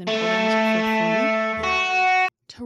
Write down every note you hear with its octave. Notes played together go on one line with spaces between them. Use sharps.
A3
F#4